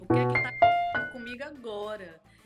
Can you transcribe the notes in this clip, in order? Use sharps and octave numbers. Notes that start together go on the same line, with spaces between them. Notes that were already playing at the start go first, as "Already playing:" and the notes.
B2
C7
F5
F#6